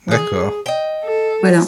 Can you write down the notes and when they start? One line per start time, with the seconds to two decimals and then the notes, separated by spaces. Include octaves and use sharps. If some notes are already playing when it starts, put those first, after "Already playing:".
0.11 G#4
0.66 D#5 G5
1.04 A4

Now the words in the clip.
D'accord. Voilà.